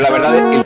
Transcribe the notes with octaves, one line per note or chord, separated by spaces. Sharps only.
D#4
A#3 F#4
G#4
F#4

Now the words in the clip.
la verdad, el